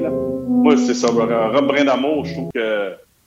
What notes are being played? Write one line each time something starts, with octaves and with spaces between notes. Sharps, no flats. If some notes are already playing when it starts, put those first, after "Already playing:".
Already playing: F#1 E2 C3 C4
B3
E2 C3 D#3 F#3 A#3
C4
C#4
C#4
F2 C#3 E3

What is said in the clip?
Là. Moi, c'est ça. Rob Brindamour, je trouve que